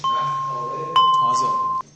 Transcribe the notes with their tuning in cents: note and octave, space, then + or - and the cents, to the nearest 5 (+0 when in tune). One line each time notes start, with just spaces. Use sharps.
C6 +30
C6 +0